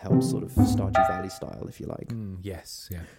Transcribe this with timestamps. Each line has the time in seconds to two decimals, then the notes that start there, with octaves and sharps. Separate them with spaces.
0.10 C3 E3 C4
0.57 D2 G#2 B3 C4
0.95 E5 G5 D#6 F6 A6